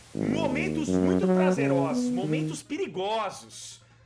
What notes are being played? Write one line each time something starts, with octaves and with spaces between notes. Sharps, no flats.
G#1
D#2
F#2
F#3
C#3
B3
D#3